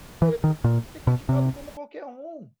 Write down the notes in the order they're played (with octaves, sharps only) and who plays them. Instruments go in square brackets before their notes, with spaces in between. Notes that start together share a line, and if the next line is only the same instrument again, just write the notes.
[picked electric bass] E3
D#3
A#2
B2
C3